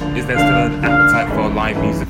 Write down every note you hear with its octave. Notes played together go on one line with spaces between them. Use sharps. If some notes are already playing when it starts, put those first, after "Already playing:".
Already playing: D3 F3 A#3 D4
D3 F3 A#3 D4 F5
D3 F3 A#3 D4 F5
G#2 E3 A3 C#4
G#2 E3 A3 C#4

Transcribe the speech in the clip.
Is there still an appetite for live music?